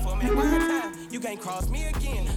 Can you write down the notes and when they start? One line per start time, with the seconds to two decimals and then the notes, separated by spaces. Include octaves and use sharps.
0.21 B3
0.29 G#4
0.36 C#4
0.43 D4
0.50 E4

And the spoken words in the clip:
For me one time, you can't cross me again.